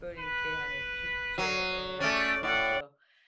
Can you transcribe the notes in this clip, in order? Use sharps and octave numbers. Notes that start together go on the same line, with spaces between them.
B4
F#3 F#4 F5 D#6
A3 C#4 D5
A2 D5 F#5